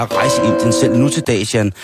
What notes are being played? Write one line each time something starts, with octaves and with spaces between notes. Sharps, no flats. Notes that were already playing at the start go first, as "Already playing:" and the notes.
E2 E4 C5